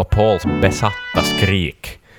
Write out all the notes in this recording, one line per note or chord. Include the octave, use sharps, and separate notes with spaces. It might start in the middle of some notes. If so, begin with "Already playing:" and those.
E4
D2 D3 F#3 B3 A4
B4
F#2 D3 A3 D5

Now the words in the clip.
och Pauls besatta skrik.